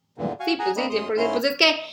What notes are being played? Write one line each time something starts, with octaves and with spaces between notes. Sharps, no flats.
E2 G2 A#2 D3
F#4 F5 G#5 C#6
G#4 F#5 G#5 A#5
A#3 C4 D4 D#5 B5
F#2 C6 D#6
G#2 A3 C#4 E4 C6 F6